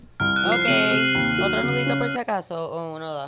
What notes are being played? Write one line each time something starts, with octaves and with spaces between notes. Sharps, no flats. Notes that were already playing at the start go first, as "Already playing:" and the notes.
C2 F6
F#6
F3
C7
C3 D#7 F#7
C3
D#2
F#3
C#3
C#4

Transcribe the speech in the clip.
Ok. ¿Otro nudito por si acaso o uno da?